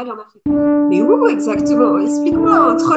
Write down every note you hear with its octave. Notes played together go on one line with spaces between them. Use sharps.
D4
D4
E4